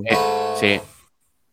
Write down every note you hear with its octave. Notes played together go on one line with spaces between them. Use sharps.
G#2 A3 B4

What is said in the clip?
Eh, sí.